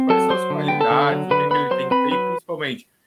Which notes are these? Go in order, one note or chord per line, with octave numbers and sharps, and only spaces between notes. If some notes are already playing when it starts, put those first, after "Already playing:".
Already playing: C4
F#3 A4 A5
F#3 C5 C6
D3
B3 G5
A4 A5
D3
F#3
D3 B4 B5
B3 B4 B5
F#3 C5 C6
C4 B4 B5
F#3 B4 B5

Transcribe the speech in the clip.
Quais são as qualidades? O que que ele tem que ter e principalmente